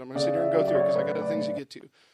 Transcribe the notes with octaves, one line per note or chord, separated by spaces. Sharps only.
C#3 D5
E5
F#3 D5
D5
C#5
A2 B4
D5
A2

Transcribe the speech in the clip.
I'm going to sit here and go through it because I got other things to get to.